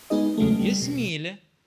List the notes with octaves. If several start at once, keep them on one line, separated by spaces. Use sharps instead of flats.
G#3 B3 D#4 G#4 D#5
E2 C#3 F#3 G#3 A3
G3
B2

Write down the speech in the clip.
Jis myli,